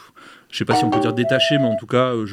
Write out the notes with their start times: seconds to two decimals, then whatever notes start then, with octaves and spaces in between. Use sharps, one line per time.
0.71 D#4 A#4 F#5
0.92 G4 C#5
1.24 E5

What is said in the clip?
je ne sais pas si on peut dire détaché, mais en tout cas, euh, je